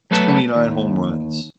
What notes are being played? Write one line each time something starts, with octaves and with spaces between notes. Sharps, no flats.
F#3 A3 B3 B4 A5
D#2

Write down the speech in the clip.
29 home runs.